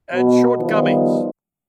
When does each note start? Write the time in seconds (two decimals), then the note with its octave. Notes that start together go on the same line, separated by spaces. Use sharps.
0.13 B2
0.59 D#3 F3 G3 B3 D#4